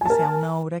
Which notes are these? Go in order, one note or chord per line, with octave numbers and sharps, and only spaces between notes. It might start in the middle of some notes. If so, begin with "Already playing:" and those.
A#4 G#5 A5